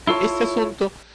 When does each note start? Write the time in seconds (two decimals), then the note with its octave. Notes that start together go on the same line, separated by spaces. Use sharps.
0.07 E4 F4 A4 C#5